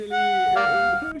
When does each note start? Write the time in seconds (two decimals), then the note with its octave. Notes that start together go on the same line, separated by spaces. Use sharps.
0.13 F#5
0.56 D5 F5